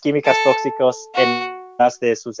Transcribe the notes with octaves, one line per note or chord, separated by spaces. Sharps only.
A4
F#4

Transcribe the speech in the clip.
químicas tóxicos en las de sus